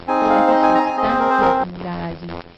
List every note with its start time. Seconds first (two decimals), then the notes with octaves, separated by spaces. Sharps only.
0.07 C4 D#4 G#4 G#5
0.29 F5
0.47 C5
0.51 D#5
0.63 G#5
0.75 A#5
0.86 G#5
0.97 C4 G#4 D#5
1.08 C5
1.20 A#4
1.30 C5
1.42 A#4